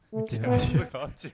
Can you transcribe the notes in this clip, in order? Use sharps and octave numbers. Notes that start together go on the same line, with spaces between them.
A3
B3